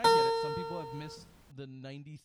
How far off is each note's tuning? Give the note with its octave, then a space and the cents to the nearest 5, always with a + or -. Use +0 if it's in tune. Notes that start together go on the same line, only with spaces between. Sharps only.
A#4 -35